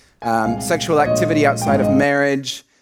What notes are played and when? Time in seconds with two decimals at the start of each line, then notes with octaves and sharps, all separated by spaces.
0.22 G#5
0.33 G5
0.45 C2 A#2 G#3 F5
1.00 C#5
1.05 A#1 A#2 G#3 D#5
1.61 G5
1.66 G#1 G2 F3 G#3 F5
1.82 D#5